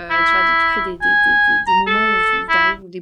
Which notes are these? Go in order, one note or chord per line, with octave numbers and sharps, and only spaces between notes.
E4
G#5
A#5
A4
E4